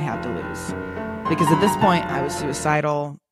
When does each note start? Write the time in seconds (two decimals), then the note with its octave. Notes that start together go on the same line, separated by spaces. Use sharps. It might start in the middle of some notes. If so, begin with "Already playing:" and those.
Already playing: F3
0.12 F1
0.41 F1
0.68 F#2
0.96 A3
1.25 G1 C6
1.39 C6
1.47 A#5
1.52 F#3 B5
1.67 A#5
1.81 F1 A5
2.09 F3
2.37 E1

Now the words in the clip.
have to lose? Because at this point, I was suicidal.